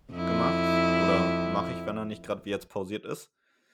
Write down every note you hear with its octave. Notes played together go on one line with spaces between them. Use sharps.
F2 E4